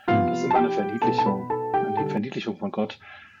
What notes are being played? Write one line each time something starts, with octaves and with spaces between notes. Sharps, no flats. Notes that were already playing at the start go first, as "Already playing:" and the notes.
C3 F3 B3 F4 F5
A5
G4 G5
B2 B3 A4 A5
A5
B4 B5
A4 A5
G4 G5
D3 G3 A4 A5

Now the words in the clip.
hm. das ist immer eine Verniedlichung, an die Verniedlichung von Gott.